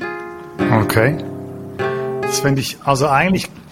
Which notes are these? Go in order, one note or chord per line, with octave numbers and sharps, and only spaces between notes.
F4 G#4
G2 C3 F3 D#4
C3 A3 G4
G#4